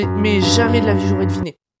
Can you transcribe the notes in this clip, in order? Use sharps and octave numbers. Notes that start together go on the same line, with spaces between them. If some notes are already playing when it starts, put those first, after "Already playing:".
F#2
G2